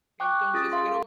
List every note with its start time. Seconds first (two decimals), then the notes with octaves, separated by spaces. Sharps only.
0.20 G5 C#6 D6 F#6
0.54 C#4 F4 G#4 D#6 A6 A#6
0.72 G#4 F5 C6